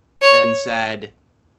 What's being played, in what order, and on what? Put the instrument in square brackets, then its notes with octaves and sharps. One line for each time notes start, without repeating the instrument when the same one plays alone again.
[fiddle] C#5